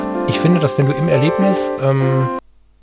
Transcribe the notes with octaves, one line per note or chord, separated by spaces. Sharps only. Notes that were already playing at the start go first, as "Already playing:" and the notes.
Already playing: G3 A3 C4 D4
C4 F4
D4 G4
G4 C5
G4 C5
A4 D5
G4 C5
D4 G4
G4 C5
C4 F4
C4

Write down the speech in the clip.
Ich finde, dass wenn du im Erlebnis ähm,